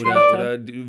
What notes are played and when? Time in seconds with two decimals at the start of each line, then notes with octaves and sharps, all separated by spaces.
0.05 C6
0.10 F#5
0.15 D5